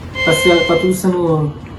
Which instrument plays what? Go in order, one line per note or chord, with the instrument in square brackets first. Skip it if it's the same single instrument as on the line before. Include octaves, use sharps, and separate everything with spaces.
[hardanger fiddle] C5 C6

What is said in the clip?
está tá tudo sendo,